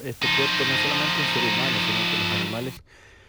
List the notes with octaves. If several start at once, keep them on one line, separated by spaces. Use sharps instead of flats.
F3 D#4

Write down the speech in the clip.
este cuerpo no solamente un ser humano, sino que los animales